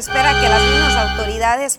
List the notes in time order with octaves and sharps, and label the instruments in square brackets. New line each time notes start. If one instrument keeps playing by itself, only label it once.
[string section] C2 G#4 G5 D6 F#6 G6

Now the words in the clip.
espera que las mismas autoridades